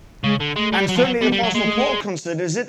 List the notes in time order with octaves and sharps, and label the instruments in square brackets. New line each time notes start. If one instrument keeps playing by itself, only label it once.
[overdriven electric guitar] C#3 [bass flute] G#3
[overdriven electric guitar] D3
[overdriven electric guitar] G#3 [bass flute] A3
[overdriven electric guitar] G3
F#3
F3
F#3
[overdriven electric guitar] G3 [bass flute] B3
[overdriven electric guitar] G3
F#3
[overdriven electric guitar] G#3 [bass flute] A#3
[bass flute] A3
A3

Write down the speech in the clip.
And certainly the Apostle Paul considers it.